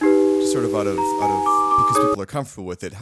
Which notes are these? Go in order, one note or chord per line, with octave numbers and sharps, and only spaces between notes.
D#4 G4 B4
A#5
G#5
D6
D6
D#4 G#4 C#5 D#6